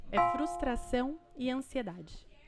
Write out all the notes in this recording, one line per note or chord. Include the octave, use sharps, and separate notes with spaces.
F4 F5 G#5 C6 E6